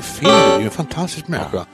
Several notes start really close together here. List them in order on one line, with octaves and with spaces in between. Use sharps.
C#4 G4 A4 D5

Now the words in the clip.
Finley, det är ju en fantastisk människa.